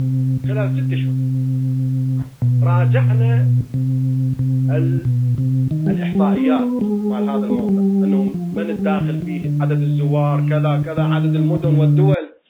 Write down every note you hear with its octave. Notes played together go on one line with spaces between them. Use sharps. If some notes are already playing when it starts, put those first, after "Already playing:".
Already playing: C3
C3
B2
C3
C3
B2
C3
D#3
G3
F3
G3
C4
B3
G#3
B3
G#3
G3
F3
G#3
G3
D#3
F3
D3
D#3
D3